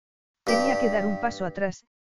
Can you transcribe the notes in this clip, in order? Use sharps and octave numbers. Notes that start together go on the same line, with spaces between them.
G2 G4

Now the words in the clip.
Tenía que dar un paso atrás,